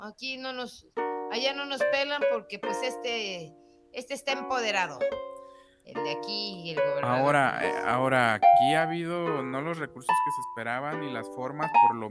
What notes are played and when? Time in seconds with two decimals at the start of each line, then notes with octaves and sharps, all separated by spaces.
0.97 D4 F#4 A#4
1.80 C5 D5
2.21 B4 C#5
2.63 D4 F4 A#4 C5
4.29 C#4 F#4 B4
5.01 C#5
5.12 C5
5.95 D4 F4 A#4
6.77 B4 C#5
7.60 D4 F#4 A#4
8.42 F5 G5
9.26 F4 G#4 B4
10.09 A5 B5
10.92 D4 G4 B4
11.63 A5
11.74 G#5 A#5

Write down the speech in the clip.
aquí no nos, allá no nos pelan porque pues este, este está empoderado el de aquí y el gobernador. Ahora, eh, ahora, aquí ha habido no los recursos que se esperaban ni las formas por lo